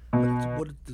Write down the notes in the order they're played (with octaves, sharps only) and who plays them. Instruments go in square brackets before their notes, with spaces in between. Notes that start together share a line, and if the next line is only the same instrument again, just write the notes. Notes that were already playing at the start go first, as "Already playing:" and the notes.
[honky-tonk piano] B2